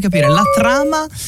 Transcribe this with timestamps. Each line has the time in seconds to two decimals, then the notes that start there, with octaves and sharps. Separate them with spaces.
0.13 D5
0.24 C#6
0.35 D6
0.45 C#5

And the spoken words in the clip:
capire la trama